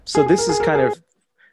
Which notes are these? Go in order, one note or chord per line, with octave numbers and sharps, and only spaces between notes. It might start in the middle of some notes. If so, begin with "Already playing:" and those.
G#4
G#4
A#4
G#4
A#4
G#4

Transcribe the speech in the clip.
So this is kind of